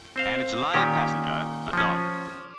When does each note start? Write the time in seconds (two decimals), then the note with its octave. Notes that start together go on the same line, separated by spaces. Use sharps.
0.16 C4 C5 F5
0.74 A#2 D#3 C#4 G4
1.73 F3 C#4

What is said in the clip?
and its live passenger, a dog.